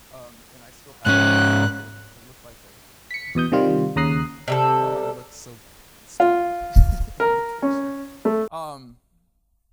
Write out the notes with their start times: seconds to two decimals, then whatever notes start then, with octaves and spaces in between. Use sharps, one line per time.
1.06 G#2 C#4 F#6
3.11 B6 C#7
3.35 E2 B2 D#6 G6
3.52 C3 D#3 G3 F4
3.96 D#2 C#3 A#5 D#6 F#6 C7
4.48 C3 G3 A4
6.20 F4
7.20 A#4
7.62 C#4
8.25 A3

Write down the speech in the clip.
um, and I still have that. And I look like a, I look like a, oh, I look so stupid in the picture. Um,